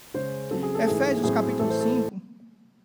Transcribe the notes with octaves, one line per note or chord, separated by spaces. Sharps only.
C#3 G#3 C#4 C5
C#3 F#3 C4 A4
G#4
A4
G#2 E3 A3 G#4
A2 F#3 A3 C4 G#4
A2 E3 A3 A4
C5
A4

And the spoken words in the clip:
Efésios capítulo 5,